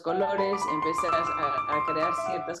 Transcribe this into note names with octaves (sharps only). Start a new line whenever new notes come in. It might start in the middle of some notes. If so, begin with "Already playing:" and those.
F#5
A5
B5
D6
B5
C6
C6
D6
E6
D6
E6
D6
D6
C6
E6
D6
E5
F#5
E5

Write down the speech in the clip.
colores, empecé a, crear ciertas